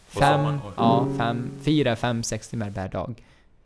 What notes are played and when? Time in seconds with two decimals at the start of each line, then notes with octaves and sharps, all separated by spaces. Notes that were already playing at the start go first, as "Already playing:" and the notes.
0.20 C#5 G#5 C#6
0.79 C#3 F#3 G4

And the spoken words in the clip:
Fem, sommaren? Ja, fem, fyra, fem, sex timmar per dag.